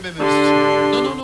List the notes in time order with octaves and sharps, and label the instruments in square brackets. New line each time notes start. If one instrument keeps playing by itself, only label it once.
[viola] D3 C6 [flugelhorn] D4 [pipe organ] G4